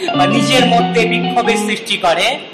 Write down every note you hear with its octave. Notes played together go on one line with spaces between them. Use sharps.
F5
C#3 D4 D5
C#5
D4 D5
F2 F#4 F#5
F#4 F#5
B3 F4 F5
F#4 F#5
G#3 G#4 G#5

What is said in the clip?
বা নিজের মধ্যে বিক্ষোভের সৃষ্টি করে